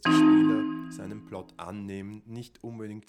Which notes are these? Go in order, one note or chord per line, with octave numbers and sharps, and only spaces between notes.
E3 C4 D#4